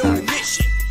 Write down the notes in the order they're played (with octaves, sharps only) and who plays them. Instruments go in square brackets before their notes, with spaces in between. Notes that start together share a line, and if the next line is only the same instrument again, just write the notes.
[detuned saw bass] F2 [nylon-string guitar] A#3 D4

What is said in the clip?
on the mission.